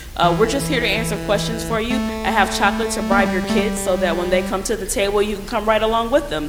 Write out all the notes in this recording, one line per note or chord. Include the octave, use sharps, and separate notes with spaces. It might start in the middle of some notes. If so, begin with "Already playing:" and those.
E3
A3
A#3
A3
G3
A3
G3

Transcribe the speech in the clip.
uh, we're just here to answer questions for you. I have chocolate to bribe your kids so that when they come to the table, you can come right along with them.